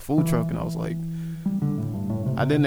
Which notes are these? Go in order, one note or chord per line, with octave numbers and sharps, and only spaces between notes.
E3
G3
D3
A2
G2
A2
C3
C3